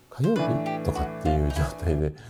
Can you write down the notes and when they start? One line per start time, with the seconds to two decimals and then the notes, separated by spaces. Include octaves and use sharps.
0.24 C5
0.36 A2 E3 A3 D4 B4
0.66 G4
0.95 F#4
1.25 F4
1.50 D#4
1.56 E4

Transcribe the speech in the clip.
火曜日？とかっていう状態で、